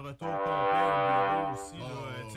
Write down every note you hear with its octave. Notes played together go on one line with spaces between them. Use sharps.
G2 B4